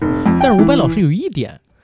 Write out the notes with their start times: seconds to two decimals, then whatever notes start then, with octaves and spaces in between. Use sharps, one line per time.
0.02 F1
0.26 F2
0.41 G5
0.59 E3